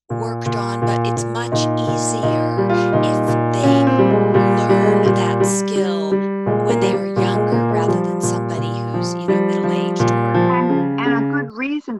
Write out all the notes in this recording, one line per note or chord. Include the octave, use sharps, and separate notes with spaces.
A#2
A#2
A#2
A#2
A#2 D#4
A#2
A#2 D#4
G3
F4
A#2 D#4
A#2
A#2 C#4
C4
G3
G#3
A#2 G3
G3
G#3
A#2 G3
G3
G3
G3
A#2 G#3
A#3
G3
G3
A#2 G3
G#3
A#2 A#3
G#3
F3 G3
A#2
A#2
F3
F3 G3
F3
A#2
F3
C#3
C#3